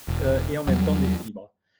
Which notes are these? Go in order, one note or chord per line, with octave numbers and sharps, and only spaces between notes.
E1
E2 F#3 G3